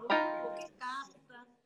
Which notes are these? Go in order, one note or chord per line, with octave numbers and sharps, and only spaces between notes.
D#4 F4 G5 A#5 B5